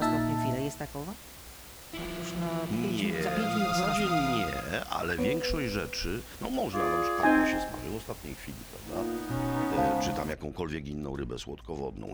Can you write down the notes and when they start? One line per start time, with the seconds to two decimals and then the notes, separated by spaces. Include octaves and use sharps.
0.01 A#2 D#4 E5 A5
1.94 F3 E4
3.08 F5 D#6
3.99 E2
5.18 B3
6.74 F4 G#4 D5
7.23 C4 D#4 G#5
8.87 A#2 B3 D#4
9.30 B2 C#4
9.77 C#2 C5 F5 A5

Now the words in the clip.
ostatnią chwilę? Jest takowa? Tak, już na pięć, Nie, minut- za 5 w minut zasadzie 12. nie, ale większość rzeczy, no można, no przecież karpia się smaży w ostatniej chwili, prawda? E, Czy tam jakąkolwiek inną rybę słodkowodną.